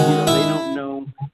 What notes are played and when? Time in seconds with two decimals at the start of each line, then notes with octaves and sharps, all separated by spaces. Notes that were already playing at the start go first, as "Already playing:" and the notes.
Already playing: D#3 G#3 C#4 F#4 F#5
0.27 E4 E5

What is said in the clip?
you know they don't know.